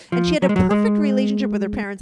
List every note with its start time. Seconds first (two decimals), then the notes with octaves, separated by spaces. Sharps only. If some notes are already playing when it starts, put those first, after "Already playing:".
0.12 F3
0.42 F#3
0.49 G#3
0.56 F#3
0.71 G#3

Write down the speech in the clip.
And she had a perfect relationship with her parents.